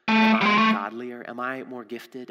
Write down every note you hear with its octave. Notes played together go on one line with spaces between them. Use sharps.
A3
G3
G#3
A3